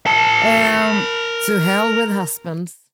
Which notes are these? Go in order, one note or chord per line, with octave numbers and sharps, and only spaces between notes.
A#4 A5